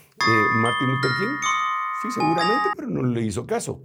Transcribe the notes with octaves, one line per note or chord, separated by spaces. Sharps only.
B5 C#6 D#6 G#6 A6 C7
G7
F6 A#6
C6 D6 D#6 C#7
G#5
D#6 G#6 A#6 F7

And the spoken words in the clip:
eh, Martin Luther King? Sí, seguramente, pero no le hizo caso.